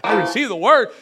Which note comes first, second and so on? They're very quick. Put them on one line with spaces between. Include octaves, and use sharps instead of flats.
A#3 A3 E3 F3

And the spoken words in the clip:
I received the word.